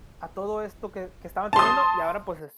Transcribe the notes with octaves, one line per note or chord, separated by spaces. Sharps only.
A5 C6 D#6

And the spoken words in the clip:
todo esto que, estaban teniendo y ahora pues